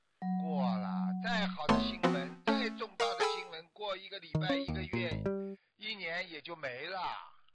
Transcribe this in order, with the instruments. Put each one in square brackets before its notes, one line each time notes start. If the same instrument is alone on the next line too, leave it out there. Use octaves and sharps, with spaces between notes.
[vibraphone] F#3
[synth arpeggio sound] G#1 A3 B3 C#5 C6
F3 B3 C4 F#4
A3 C#4
A#4 F5 C#6 D#6
G#4 A4 G5 G#5 B5 E6
[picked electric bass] D#3
C#4
D#2
A#2
G#1
G3